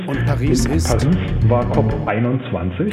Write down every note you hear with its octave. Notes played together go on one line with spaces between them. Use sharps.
A#1
B2
C4
A#3
E2
D3
F#2
D#1
A2
F#2
A2
D#3